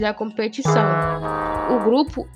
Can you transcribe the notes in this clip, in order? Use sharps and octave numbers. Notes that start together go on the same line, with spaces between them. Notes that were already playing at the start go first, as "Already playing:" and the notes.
G#2 D#3 E3 G#4
D#2 G#2 D#4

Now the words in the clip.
da competição. O grupo